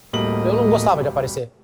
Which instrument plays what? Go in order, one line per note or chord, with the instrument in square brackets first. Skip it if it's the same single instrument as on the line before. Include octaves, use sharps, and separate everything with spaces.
[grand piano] D1 G3 F#7 [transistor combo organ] A2 A#3 D#5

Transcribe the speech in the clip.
Eu não gostava de aparecer.